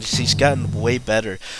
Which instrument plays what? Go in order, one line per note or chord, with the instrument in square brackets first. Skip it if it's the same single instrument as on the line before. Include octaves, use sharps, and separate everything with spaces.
[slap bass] G2 D3 E3 G#3